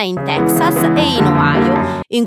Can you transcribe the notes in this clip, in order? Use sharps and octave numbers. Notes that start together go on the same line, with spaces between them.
C#3
E3 G#3 B3
C#3
E3 G#3 B3
F2
D3 G3 A#3
F2
D3 G3 A#3
F#2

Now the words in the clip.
in Texas e in Ohio, in